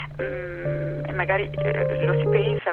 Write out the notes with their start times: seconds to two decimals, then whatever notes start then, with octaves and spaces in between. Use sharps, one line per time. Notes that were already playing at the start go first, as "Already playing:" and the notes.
Already playing: D3
0.19 D2 C5
0.65 D3 D5
1.11 D2
1.57 D3 D5
1.80 C5
2.03 D3 A#4
2.26 G#4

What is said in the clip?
mm, e magari eh, lo si pensa,